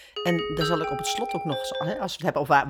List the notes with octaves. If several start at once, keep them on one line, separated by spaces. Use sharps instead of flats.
G#4
A#6 C#7
G#4
G#4 E6 G6
G5
G5
G5
C5
C5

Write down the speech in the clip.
En daar zal ik op het slot ook nog, als we het hebben over waar,